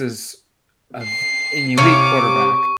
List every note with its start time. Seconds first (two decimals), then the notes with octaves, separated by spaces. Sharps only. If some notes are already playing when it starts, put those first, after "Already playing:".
1.03 C7
1.78 C3 C#5 F5 C#6 D6